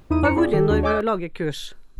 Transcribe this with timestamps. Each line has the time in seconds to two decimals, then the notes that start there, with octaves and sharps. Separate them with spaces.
0.10 E2 D#4 E4 D#6 D#7
0.22 F#2 E4 C5 A#5 C#7
0.36 C4 F4 G#4 D5
0.53 D#3 G4 A4
0.70 D#2 D4 F#4
0.83 C#5 D#5 G#5 D6 E6 G6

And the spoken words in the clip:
har vært når vi lager kurs,